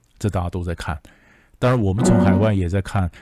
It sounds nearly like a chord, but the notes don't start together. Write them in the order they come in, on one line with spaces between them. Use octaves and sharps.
B3 F3 F#2 F#3 A#2